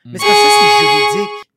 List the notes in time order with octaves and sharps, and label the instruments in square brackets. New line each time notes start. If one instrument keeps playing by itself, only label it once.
[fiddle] G#4 C#6